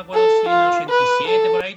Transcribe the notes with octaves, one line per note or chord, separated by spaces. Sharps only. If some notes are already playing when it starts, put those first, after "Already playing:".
A4
F4
B4
A4